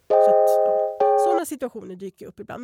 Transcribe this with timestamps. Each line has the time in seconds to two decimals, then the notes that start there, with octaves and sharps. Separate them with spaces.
0.10 G#4 C5 D#5 G5
1.00 G#4 C#5 G5